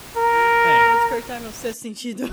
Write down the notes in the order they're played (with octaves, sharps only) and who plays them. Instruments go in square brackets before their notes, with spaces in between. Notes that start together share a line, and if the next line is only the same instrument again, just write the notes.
[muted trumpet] A#4